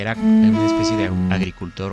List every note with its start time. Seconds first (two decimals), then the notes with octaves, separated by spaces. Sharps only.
0.16 A3
0.57 E4
1.10 F#2